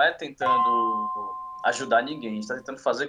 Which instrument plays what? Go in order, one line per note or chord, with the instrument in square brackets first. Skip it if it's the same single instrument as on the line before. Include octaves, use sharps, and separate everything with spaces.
[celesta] F#5 C6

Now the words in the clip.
é tentando ajudar ninguém, a gente está tentando fazer